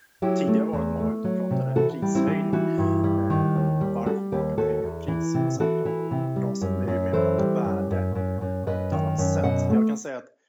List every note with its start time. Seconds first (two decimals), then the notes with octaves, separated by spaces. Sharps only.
0.22 F#3 E4 G4
0.48 A3
0.73 E2
1.00 A3
1.24 F#3
1.51 C3
1.75 E3 F#4 A4
2.02 G3
2.15 C4 E4
2.27 E3
2.53 E3 D#4 F#4
2.78 G2
3.04 G3
3.30 D#3
3.56 D#2
3.81 G3
4.06 G3 F#4 A4
4.32 D#2 G4 B4
4.58 D#2 F#4 A4
4.84 E2
5.08 E3
5.34 C3
5.60 E3 F#4 A4
5.85 E3
6.11 C3
6.36 G3
6.61 F#2
6.88 F#2
7.13 E3 A4 C5
7.38 G3
7.64 F#2
7.91 F#2
8.15 F#2
8.41 F#2
8.67 F#2 B4 D#5
8.92 D#3
9.18 F#2
9.43 B2 D#5 F#5
9.70 A3